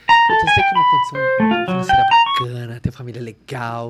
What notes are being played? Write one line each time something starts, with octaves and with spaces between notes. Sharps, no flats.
A#5
A4
G#5
G5
B5
C5
A3
F4
F#3
G5
A#5
C#6